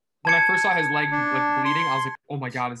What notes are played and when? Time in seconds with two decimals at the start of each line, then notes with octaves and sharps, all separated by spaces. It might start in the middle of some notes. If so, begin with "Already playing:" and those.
0.25 A5 G#6 C#7
1.11 D4
1.65 C6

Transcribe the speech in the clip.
When I first saw his leg like bleeding, I was like, "Oh my god, is